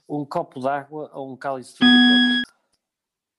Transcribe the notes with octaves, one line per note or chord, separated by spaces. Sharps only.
B3 G#6